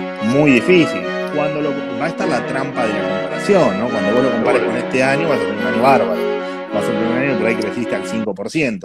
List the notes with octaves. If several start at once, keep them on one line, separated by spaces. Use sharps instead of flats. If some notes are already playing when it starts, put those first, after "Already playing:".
Already playing: F#3 C#4
C#5
E3 A#3 C#4 D#5
E5
F#3 C#4 D#5
C#5
F#3 A#3 C#4 C#5
C#5
D#3 F#3 B3 C#5
E5
D#3 F#3 C#4 D#5
E5
D#3 F#3 B3 E5
E3 G#3 C#4 D#5
D#3 F#3 C#4 F#4
E4
E3 G#3 C#4
A#4
F#3 A#3 C#4 B4
G#4
F#3 C#4 G#4
F#4
E3 G#3 C#4 E4
E4
F#3 C#4 F#4
E4
F#3 C#4 E4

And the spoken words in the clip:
muy difícil. Cuando lo, va a estar la trampa de la comparación, ¿no? Cuando vos lo compares con este año, vas a tener un año bárbaro vas a tener un año por ahí creciste al 5%.